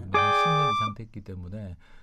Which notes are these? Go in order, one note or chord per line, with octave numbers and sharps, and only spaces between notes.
G#4 D5 G5 D6